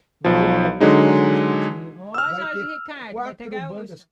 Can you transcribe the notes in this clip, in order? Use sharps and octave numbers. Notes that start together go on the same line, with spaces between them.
B1 F3
D3 F#3 G#3 D#4
E6 F6